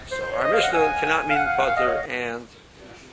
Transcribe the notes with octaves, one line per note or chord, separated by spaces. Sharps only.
C5
C5
C#5
D#5
F5
F#5
G#5
F5
F#5
F5
F#5
F5
D#5
C#5